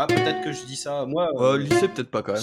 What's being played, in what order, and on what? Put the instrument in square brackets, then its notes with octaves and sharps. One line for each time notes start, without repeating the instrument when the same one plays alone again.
[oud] F4
F#4
F4